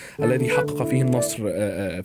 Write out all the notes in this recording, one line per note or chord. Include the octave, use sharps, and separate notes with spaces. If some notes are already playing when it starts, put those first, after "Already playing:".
D3 A4
A3
B4
D3
E4
E4
D5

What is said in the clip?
الذي حقق فيه النصر